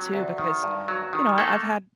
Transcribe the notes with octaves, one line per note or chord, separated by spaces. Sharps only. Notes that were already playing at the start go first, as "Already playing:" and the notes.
Already playing: C3 F#3
D2
D#3
G2
F#3
D#3
A3 A#3 A4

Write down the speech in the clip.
too, because, you know, I, have had